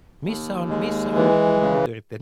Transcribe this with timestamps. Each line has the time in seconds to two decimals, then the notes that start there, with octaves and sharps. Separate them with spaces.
0.24 D#2
0.69 G#3
1.15 E3
1.61 C#3